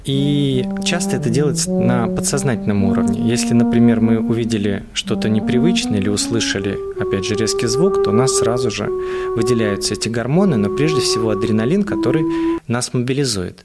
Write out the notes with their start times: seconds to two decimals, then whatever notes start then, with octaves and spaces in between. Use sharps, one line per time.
0.12 G3
0.50 G3
1.19 D3
1.26 E3
1.64 F#3
2.01 F#3
2.27 G3
2.52 G3
2.78 A#3
3.16 A#3
5.05 G3
5.43 A#3
5.81 B3
6.18 C#4
6.57 G4
6.95 F#4
7.32 G4
8.84 F#4
10.35 F#4
11.87 E4